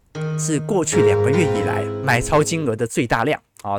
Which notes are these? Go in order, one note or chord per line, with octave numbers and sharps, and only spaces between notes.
D#3
G#2 F4 A#4 C5
C4 F4 B4
E4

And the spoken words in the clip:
是过去两个月以来买超金额的最大量啊！